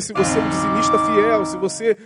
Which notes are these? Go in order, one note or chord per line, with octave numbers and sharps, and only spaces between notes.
A1 F2 D3 C4 D#4 F5 D6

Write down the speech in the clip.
se você é um dizimista fiel, se você